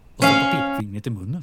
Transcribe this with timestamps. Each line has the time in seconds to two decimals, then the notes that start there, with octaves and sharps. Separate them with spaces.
0.22 C#4 F5